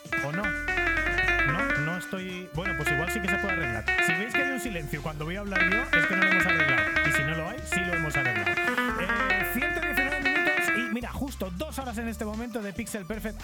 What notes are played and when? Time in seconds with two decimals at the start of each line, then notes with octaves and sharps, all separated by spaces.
0.13 E4
0.34 D4
0.44 D4
0.68 F#4
0.77 F4
0.87 E4
0.97 D#4
1.06 F4
1.18 F#4
1.28 F4
1.39 E4
1.49 C4
1.59 C#4
1.70 D4
2.65 E4
2.86 F4
3.07 F4
3.28 F4
3.49 E4
3.63 F4
3.88 F#4
3.98 F4
4.09 F#4
4.34 F4
5.56 D#4
5.60 E4
5.72 E4
5.93 D4
6.04 D#4
6.13 E4
6.22 D#4
6.31 E4
6.40 D#4
6.49 E4
6.60 D#4
6.69 E4
6.78 D#4
6.87 E4
6.96 D#4
7.05 E4
7.14 D#4
7.72 F4
7.93 E4
8.15 E4
8.25 F#4
8.36 F4
8.46 F4
8.57 F4
8.68 B3
8.78 B3
8.88 A3
8.98 A#3
9.09 A#3
9.20 C4
9.30 F#4
9.40 F4
9.62 F4
9.82 F4
9.97 F#4
10.12 F#4
10.25 F#4
10.36 F4
10.47 F#4
10.57 F4
10.68 E4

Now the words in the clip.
o no. No, no estoy. Bueno, pues igual sí que se puede arreglar. Si veis que hay un silencio cuando voy a hablar yo, es que no lo hemos arreglado. Y si no lo hay, sí lo hemos arreglado. Eh, 119 minutos y mira, justo dos horas en este momento de Pixel Perfect.